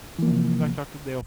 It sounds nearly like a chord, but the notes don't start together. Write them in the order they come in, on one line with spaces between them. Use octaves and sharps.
E3 A#3 F3 C3